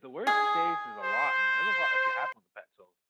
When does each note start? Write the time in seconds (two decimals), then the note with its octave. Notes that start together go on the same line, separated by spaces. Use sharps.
0.27 G#4
1.03 C5